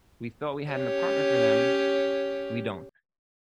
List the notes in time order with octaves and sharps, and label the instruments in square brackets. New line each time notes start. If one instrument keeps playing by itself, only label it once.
[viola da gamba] C#4 G4 C#5